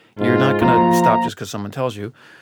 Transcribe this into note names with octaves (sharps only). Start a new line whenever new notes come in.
G#2 F4
F3 A#3 F4 A#5